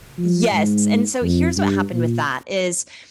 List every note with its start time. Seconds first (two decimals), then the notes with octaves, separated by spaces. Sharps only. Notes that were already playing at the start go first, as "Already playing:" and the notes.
0.18 F3
0.52 G#2
1.22 F2
1.56 G2
1.92 A#2